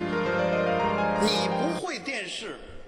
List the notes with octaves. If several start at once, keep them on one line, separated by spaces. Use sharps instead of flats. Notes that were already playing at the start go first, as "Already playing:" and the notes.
Already playing: G2 F3 G#3 D4 F4
A#4
G2 F3 G#3 C5
D5
D#5
F5
G2 F3 G#3 A#5
G#5
A#5
G2 F3 G#3 G#5
G5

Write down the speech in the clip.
你不会电视，